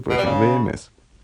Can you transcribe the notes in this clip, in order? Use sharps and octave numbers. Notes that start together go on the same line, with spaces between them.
B2
G3
C#3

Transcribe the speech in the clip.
прочим, ВМС,